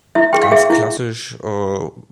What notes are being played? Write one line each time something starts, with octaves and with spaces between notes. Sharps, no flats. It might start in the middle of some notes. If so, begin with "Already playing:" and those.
E4 E5
G#4 G5
F5
G#4 E5
E4